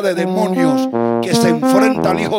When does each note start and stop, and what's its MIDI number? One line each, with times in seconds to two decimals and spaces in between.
0.16 0.53 54
0.56 0.87 60
0.93 1.23 46
1.31 1.54 58
1.62 1.94 60
1.94 2.28 40